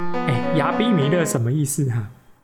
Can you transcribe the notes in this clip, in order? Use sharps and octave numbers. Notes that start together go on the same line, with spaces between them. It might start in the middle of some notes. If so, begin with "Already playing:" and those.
Already playing: F3
B3
B3
C#4
B3
G#3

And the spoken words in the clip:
哎，亚比米勒什么意思哈、啊？